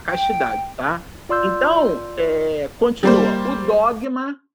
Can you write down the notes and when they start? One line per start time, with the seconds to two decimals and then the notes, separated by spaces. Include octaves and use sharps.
0.10 G5
1.29 F4 D5 C6 E6 G6
3.03 G3 A#3 C5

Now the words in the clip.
castidade, tá? Então, é, continua. O dogma